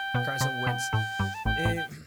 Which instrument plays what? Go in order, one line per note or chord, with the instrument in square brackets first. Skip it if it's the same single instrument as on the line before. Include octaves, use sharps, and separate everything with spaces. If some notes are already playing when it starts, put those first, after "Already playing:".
Already playing: [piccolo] G5
[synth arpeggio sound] B2 B3
C3 C4
B2 B3
A2 A3
G2 G3
[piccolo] A5
[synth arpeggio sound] A1 A2 [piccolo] G5
[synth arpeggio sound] A1 A2
[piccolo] G5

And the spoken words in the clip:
Carson Wentz. Eh,